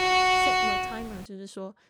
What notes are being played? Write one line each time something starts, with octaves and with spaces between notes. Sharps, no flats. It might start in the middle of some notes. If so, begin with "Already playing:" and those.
Already playing: F#4